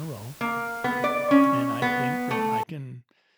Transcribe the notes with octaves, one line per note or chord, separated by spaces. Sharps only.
A#3
B3
D5
C#4
B3
A3